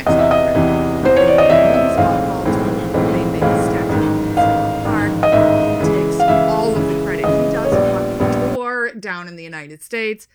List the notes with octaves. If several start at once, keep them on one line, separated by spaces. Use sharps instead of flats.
E2 C3 E3 D#5
E5
D#5
E2 C3 E3
E2 C3 E3 C5
C#5
D5
D#5
E2 C3 E3 E5
E5
B1 A2 E3 G#3 C4 F5
B1 A2 E3 G#3 C4
B1 A2 E3 G#3 C4
B1 A2 E3 G#3 C4 F5
A1 G#2 D#3
A1 G#2 D#3 F5
A1 G#2 D#3
D#5
A1 G#2 D#3 E5
C#3 E3 G#3
F5
C#3 E3 G#3 E5
C#3 E3 G#3
C#3 E3 G#3 D#5
C#5
A#1 A#2 G3 B3 D5
A#1 A#2 G3 B3